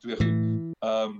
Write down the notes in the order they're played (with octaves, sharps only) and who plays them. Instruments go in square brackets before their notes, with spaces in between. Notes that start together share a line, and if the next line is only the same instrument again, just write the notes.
[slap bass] A2 E3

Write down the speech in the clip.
twee goed. Ehm